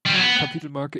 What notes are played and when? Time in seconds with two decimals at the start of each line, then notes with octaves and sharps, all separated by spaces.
0.06 G3
0.13 F#3
0.20 B3